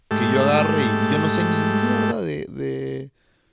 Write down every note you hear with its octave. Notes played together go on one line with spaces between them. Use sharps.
G#2 A3 G4 A4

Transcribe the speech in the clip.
Que yo agarre y, yo no sé ni mierda de, de...